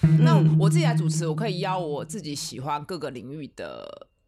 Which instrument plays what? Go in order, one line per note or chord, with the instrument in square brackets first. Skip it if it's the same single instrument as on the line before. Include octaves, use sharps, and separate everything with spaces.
[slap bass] D#3 E3